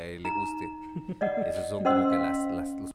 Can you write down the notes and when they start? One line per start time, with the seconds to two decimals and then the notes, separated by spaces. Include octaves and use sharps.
0.25 D#4 A#5
1.21 D5 D#5 F#5
1.85 C#4 C5 D#5 F#5 C6 E6
2.12 F5